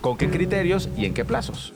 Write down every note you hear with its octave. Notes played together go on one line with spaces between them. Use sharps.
C2 D3 F#3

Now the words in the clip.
con qué criterios y en qué plazos,